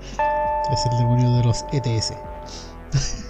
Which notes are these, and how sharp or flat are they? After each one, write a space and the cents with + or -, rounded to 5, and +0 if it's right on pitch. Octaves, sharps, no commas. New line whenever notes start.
D5 +40 A5 +0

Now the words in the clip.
Es el demonio de los ETS.